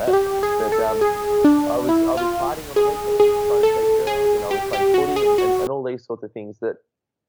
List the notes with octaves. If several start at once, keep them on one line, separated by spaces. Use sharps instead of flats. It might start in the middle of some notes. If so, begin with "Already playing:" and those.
F#4
G4
G#4
A4
G#4
D4
E4
F4
G#4
G#4
A4
G#4
G4
G4
F#4
G#4
F#4